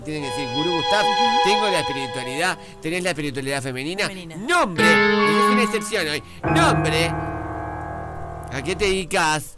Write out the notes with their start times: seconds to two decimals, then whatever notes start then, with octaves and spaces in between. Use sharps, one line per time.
0.21 B4 G#5
4.78 G#3 A4
5.18 C#6
6.44 D#1 G#1 D#3 E4 G#5 D#7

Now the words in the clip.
tienen que decir? Gurú Gustav, tengo la espiritualidad. ¿Tenés la espiritualidad femenina? Femenina. Nombre, esa es una excepción hoy. Nombre. ¿A qué te dedicas?